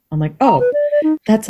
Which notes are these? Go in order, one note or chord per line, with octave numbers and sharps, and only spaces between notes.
A#5
B4
D5
D5
D#4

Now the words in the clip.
I'm like, oh, that's